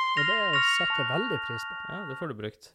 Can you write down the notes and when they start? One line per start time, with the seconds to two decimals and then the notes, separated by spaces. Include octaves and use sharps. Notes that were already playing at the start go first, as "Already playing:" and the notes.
Already playing: C6
0.17 F6 A#6 F7
0.53 C#6 F6 A#6 F7
0.90 A5 C#6 F#6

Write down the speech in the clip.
og det setter jeg veldig pris på. Ja, det får du brukt.